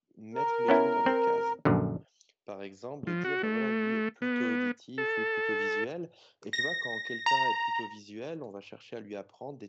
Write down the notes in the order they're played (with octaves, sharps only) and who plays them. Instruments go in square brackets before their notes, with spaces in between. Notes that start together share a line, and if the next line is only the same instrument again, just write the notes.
[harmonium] A#4
[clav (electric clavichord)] B3 C#4 E4
C4
A#1 F#2 D3
[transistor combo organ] F3
F#4
A3
B3
A4
[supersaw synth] A#6
A#5